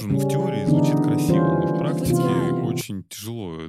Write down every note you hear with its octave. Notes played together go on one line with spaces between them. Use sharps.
C#3 G3 C#4
D3 E3 B3 D4 D#4
E3 G3 C#4 F4 C5
C3 E3 B3 F4